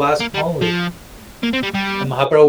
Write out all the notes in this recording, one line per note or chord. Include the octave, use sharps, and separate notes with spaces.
A#3
G3
F3
A#3
C4
G3
G3